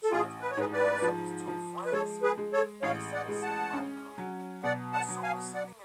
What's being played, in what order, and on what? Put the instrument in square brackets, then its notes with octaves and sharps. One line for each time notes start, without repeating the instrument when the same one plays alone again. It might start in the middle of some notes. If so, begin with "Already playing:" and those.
[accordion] A4
[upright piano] A1 [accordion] F4 G#4
[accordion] B4
C#5
[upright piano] G#2 [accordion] G#4 B4
[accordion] B4 D5
[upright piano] F3
F3
[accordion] B4
[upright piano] G#3 [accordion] A4 C#5
[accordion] G#4 B4
[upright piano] G#3
[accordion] A4 C#5
[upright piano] A1 [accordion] C#5 F5
[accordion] D5 F#5
[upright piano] G#3
[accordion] F#5 A5
[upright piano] C#4
F#3
[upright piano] B2 [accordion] D5 F#5
[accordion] F#5 A5
[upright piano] F#3
[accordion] F5 G#5
D5 F#5